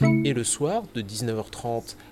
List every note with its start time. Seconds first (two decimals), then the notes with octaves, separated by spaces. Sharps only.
0.01 C#3 A3 E4 C#7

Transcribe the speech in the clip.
Et le soir, de 19h30